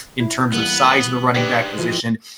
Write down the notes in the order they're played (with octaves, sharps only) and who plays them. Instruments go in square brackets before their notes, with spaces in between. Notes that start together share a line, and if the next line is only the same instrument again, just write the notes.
[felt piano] E4
[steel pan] E3 G3 A#3 [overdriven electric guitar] B3
[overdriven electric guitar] G#2 [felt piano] D4 G4 B4
[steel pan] E3 F3 [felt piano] B4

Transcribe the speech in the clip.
in terms of size of the running back position.